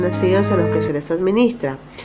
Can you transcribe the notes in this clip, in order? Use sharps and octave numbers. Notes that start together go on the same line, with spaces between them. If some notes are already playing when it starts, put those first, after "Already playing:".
Already playing: G#2 E3 G#3 D#4
C#4
E4
G#4
A4